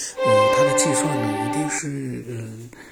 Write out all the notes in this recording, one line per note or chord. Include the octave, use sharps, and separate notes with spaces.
D4 G4 C5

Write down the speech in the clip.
呃，他的计算呢，一定是，嗯，